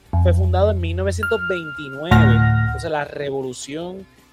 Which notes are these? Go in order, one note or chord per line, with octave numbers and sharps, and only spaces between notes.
F2
F6
D2 A2 F#5 F6 A#6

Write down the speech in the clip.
fue fundado en 1929, entonces la revolución